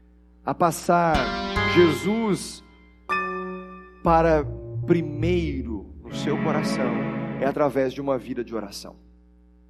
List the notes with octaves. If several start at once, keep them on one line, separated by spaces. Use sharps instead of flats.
G3 B3 F4 D5
G2 G#3 C6
F#3 D6 A6 D#7
B1
A#2
A#2
D2
D2
C#3 E3 F#3 G#3 A3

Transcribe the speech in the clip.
a passar Jesus para primeiro no seu coração, é através de uma vida de oração.